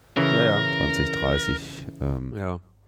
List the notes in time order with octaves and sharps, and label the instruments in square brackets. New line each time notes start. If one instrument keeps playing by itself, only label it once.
[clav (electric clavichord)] C#3 E3 [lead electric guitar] A#4 [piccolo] A#6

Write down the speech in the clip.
ja, ja. 20, 30 ähm, ja.